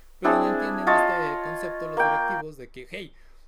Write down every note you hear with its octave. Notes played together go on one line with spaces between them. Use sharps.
C4 D4 E4 G#4
F4 C#5 D#5 A5
A#3 G5